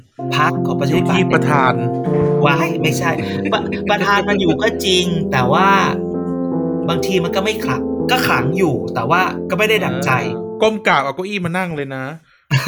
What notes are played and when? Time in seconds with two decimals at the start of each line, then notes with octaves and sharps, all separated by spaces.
0.19 C3 F4
0.56 F3
0.93 F3
1.30 A#3
1.68 C3 F4
2.05 D3 F3
2.42 E3 F3
2.79 C3 A#3
3.16 G2 F4
3.54 E2 G3
3.91 E2 G3
4.28 C4
4.65 F4
5.03 G3
5.39 F2 G3
5.77 C4
6.14 C4
6.52 E3
6.88 E2 G4
7.25 A3
7.63 C4
8.00 E3
8.37 F2 G4
8.75 A3
9.11 D4
9.49 F3
9.86 A2 F3
10.23 A3